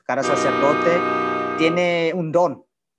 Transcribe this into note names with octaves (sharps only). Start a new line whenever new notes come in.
F#2 B2 D#4 F4 G4